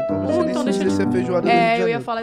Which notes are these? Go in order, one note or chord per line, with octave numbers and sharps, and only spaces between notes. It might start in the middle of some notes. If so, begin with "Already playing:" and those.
Already playing: E5
G2
B3 D#5
B3
G3
G2
B2
B3
G3